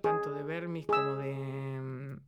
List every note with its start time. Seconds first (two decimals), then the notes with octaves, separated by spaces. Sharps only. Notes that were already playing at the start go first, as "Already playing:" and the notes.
0.04 G#4
0.89 G#4 E6